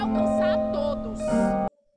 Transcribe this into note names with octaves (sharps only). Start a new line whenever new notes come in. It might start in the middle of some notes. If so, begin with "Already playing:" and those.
Already playing: A2 A3 C4
D#5
D#5
D#5
C3 D#3 G3 A#3 F#5